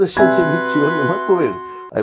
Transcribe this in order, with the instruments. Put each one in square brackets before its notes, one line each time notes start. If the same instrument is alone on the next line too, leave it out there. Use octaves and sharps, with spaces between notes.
[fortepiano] C3 G3 [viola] F#4 C6 [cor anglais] B4 [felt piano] E5 G#5 G#6